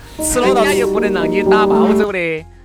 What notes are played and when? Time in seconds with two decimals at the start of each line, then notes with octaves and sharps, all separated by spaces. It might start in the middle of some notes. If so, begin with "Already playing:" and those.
0.19 D#4
0.44 G3
0.69 F#4
0.95 A#3
1.20 D#4
1.46 G3
1.71 A3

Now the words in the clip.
吃了到人家又不能让你打包走的，人